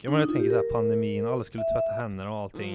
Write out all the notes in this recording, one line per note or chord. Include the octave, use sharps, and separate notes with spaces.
D4
D#4
F4
G4
A#4
E5
E5